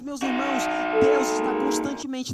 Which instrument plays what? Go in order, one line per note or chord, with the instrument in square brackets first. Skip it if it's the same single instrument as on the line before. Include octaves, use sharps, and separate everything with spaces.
[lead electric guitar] D#4 F#4
[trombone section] A4
G#3 A#3